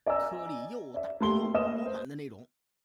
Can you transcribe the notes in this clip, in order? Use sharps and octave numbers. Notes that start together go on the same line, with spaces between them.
D5 D#5 G#5 A#5 E6
D5 E5
A3 A#3 G4 C6 G7
A#3 B4 D#5 D#6 E7
C5